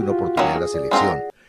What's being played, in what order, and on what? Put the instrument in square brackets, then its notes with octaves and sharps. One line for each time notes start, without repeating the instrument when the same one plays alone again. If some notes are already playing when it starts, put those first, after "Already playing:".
Already playing: [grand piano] F#4 G4
F4
[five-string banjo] D#3 F#3 A#3 C#4 [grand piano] F4
[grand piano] G#4
D5
[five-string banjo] G#3 C4 F4 A#4 [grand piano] F#5